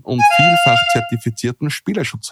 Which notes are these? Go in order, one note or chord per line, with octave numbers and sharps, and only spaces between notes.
G#5
F5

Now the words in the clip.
und vielfach zertifizierten Spielerschutz